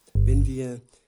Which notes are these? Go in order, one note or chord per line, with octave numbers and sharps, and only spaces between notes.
G1